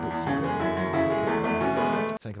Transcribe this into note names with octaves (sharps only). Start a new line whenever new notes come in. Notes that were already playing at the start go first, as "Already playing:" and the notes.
Already playing: E2
E2
C#3
G#3
F#2 E4
F#2
C#3 E4
G#3
E2 A3
E2 A3
B2 C#4
G#3 B3
A3